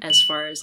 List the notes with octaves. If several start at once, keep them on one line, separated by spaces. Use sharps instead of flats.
F#7